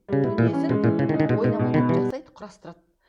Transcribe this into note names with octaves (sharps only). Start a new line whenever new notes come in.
C#3 G3
B2 E4
A#2 E3
C#4
B2 G#3
A#2 E3
C#3 E3
D#3
D#4
D#3
B2 G#3
B2 D#4
B2
D#3 B3
E3 G3